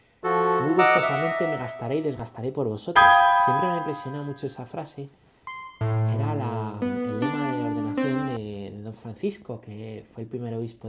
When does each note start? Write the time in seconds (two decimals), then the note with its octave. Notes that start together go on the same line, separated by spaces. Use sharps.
0.24 F3 F#4 A4
0.79 D#5 F#5 A#5 D6 E6
1.03 E5
2.95 F5 G5 B5 D#6 G6 G#6
5.47 C6
5.81 A2
6.82 B3
7.22 D4
7.97 C4